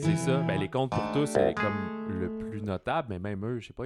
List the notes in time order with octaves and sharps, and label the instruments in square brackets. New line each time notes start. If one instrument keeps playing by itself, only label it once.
[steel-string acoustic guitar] E3 E4
[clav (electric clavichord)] G#2 [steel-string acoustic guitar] A3 D4 G4
[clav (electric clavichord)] C2
[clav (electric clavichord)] G#3 G#4 [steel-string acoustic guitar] A3